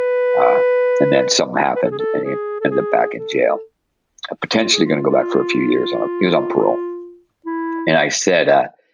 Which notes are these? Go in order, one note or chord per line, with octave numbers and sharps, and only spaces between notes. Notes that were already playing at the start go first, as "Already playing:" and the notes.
Already playing: B4
B4
A4
G#4
A4
G#4
A4
G#4
A4
F4
G#4
F4
F4
E4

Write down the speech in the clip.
uh, and then something happened, and he ended up back in jail. potentially going to go back for a few years. On he was on parole, and I said, uh,